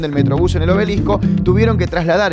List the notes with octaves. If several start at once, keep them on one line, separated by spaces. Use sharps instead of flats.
A#2 C#3 F3 C#4
F1
F3 G#3
G#1 A2 D#3 D4
G2 E3 F3 G3
E2 B2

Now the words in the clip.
del Metrobús en el obelisco, tuvieron que trasladar